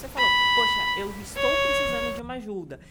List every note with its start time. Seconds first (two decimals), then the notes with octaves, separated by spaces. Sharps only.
0.17 B5
1.36 C#5